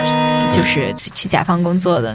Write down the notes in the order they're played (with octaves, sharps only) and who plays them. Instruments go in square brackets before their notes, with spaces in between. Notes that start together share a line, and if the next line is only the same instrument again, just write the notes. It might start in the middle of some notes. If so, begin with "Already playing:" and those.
Already playing: [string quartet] D#3 B3 D#4